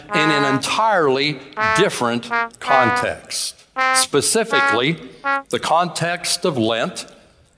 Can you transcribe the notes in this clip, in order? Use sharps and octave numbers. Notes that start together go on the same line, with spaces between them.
G#3
A3
A#3
B3
C4
C#4
C#4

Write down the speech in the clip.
in an entirely different context. Specifically, the context of Lent